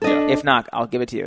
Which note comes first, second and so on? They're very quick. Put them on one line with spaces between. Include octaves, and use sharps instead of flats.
A4 D#5 D4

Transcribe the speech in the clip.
Yeah. If not, I'll give it to you.